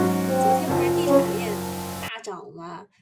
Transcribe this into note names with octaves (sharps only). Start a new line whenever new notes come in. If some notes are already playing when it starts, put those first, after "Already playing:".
Already playing: G#2 F#3 C#4 F#4
C4
F#1 F#2 F3 C4
C#4